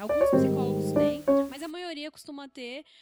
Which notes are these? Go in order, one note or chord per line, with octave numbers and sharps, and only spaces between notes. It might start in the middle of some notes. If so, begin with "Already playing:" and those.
D5
C#5
G#2 D#3 G3 C4 C5
D4 D5
C#4 C#5